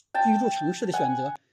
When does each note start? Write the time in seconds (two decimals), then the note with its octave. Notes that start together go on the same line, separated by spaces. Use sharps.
0.14 G5 A5
0.93 F#5 G#5